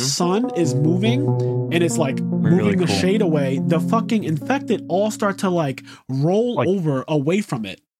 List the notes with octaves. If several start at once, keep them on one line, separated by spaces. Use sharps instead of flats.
B3
B3
B2
B2
B2
B2
C3
A#3
A#3
F3
F3
C3
C4
C4
F3
C3
F3
C3
G#3
A#2
C#4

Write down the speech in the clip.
sun is moving and it's like Really moving the cool. shade away, the fucking infected all start to like roll Like- over away from it.